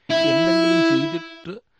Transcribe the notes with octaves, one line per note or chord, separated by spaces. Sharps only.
E4